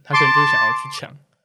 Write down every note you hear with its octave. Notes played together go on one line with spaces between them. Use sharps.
A5 C6 D6